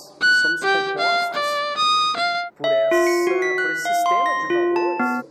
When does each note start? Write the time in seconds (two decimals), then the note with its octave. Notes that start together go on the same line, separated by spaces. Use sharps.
0.21 F#6
0.61 G4 G5
0.98 F5
1.34 D5
1.77 D#6
2.16 F5
2.64 E5
2.91 F4
3.07 C#7
3.27 F#4
3.42 B6
3.58 F#6
3.85 F5
4.06 C6
4.26 A#6
4.50 F4
4.76 A5
4.99 B3